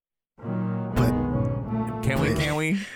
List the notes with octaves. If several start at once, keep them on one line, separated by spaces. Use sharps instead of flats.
A#2 D#3 F#3
F1 B1 D#3 G#3 B3
G1 G#2 B2 C#4
A#2 A3
D2 D#3 E3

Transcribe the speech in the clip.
But Can we? Can we?